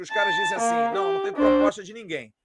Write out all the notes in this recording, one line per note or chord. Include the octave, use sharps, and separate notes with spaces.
A5
A#3
G4
D4 C5